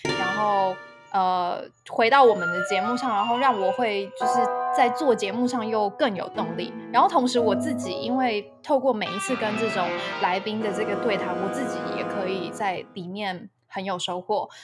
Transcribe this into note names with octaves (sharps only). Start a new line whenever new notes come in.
A#4 D5
D#5
F6
D5
F#5
D#6
C#6
A#5
B5
B4
C5
B3 E5 G5 C6
F#4
E3 A3 A#3
G#2 B3 D#5 E5
G#4 C#5
G4
F#2
B2
E5
D#2
F3
G3
A#4
G#2 E3 F3 G#3 A#3 B3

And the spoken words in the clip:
然后呃回到我们的节目上，然后让我会就是在做节目上又更有动力。然后同时我自己，因为透过每一次跟这种来宾的这个对谈，我自己也可以在里面很有收获。